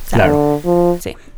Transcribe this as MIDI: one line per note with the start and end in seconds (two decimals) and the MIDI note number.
0.24 0.55 50
0.66 0.91 53